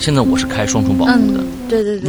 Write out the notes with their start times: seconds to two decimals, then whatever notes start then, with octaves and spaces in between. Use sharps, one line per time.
0.25 C4
1.59 B3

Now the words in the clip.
现在我是开双重保护的。嗯，对对对。